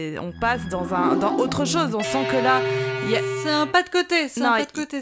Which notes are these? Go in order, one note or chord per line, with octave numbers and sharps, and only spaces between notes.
E2 G#6
C4 C#4 E4 F#4 G4
E3
G4 E5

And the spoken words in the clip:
On passe dans, un, dans autre chose. On sent que là. A... C'est un pas de côté. C'est un pas de côté.